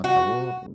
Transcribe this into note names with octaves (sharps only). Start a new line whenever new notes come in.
F#4